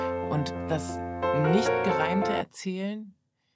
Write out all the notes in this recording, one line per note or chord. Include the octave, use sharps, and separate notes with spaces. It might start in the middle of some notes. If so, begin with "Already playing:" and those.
Already playing: F2 A4 C5
F3
F2
F3
F3 A4 C5
F#4 A#4
A#2
A#4 C#5
F2 A4 C5
F3 F4 A4